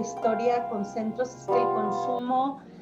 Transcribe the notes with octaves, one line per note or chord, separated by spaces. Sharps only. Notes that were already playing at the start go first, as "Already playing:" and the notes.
Already playing: G#3 F4 B5
G5
F5
G3 B3 F4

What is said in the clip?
historia con centros es que el consumo